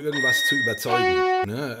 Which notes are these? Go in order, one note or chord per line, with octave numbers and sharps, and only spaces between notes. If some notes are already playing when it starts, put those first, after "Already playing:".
A#6
F#4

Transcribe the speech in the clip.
irgendwas zu überzeugen. Ne?